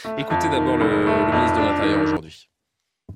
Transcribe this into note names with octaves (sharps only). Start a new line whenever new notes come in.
A3
F2
D#3
F1
A3
F2
D4
D#3